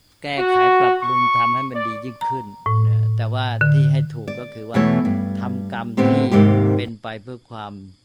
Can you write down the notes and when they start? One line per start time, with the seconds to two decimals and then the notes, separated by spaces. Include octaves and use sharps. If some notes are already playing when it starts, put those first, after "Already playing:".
0.37 F#4
1.01 C#6
1.74 D5
2.21 A#5
2.66 A2
3.61 D3
4.28 D5
4.74 E2 B2 E3 A3 C#5
5.05 G2
5.97 A2 D3 B3 C4 G4
6.32 D#2 G#2 C3 A#3 C4 G4